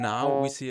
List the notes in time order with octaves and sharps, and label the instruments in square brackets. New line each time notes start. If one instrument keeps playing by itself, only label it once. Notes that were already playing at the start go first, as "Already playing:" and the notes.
Already playing: [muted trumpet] F#5
[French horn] C#3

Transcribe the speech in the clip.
now we see